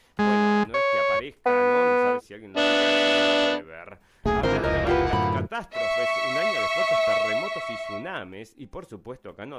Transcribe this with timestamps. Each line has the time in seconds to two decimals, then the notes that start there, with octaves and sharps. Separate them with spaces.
0.19 G#3
0.74 C#5
1.46 B3
2.57 B3 D4 E5
4.25 D#1 B1 A3 G#4
4.43 G#1 D3 E3 F3 A#3 C4 A#4 C5
4.64 F1 C#2 A#4 D#5
4.87 F4 G4 B4 F#5
5.13 F#2 A2 D3 B5
5.74 E5 C#6